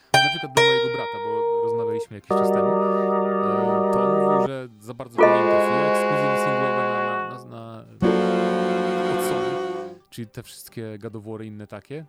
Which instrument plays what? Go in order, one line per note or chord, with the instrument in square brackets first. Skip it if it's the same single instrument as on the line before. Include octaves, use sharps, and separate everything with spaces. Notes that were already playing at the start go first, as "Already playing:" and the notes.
[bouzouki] G5
A#4
[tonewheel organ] G3 F#4 A#4 D5 D#5
[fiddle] G#3 C5 [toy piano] F4 A4 D#5 [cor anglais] F#4
[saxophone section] G2 F3 [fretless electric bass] F#3 A#3 [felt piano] D4 F4 A4 [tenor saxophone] F#4